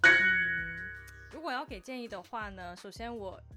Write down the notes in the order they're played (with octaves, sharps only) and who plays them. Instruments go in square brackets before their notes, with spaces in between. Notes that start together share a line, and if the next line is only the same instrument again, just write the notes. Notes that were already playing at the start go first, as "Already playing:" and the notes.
[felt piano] F#6 G#6 A#6 C#7